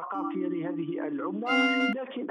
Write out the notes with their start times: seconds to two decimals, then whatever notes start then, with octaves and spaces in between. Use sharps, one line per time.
0.14 D4 E4
1.47 C4 C#4 B4 F5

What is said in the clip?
قاسيه لهذه العملة لكن